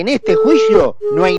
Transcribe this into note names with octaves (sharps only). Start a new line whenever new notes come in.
A4
G#4